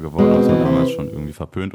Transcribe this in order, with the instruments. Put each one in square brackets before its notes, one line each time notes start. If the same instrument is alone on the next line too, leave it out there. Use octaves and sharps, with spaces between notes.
[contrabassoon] B2 [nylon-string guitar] G#3
[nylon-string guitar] C4
E3
[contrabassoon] C3